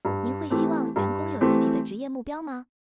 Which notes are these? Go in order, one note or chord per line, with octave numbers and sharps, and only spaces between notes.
G2
E3 A3 C4 G4
G2
E3 A3 C4 G4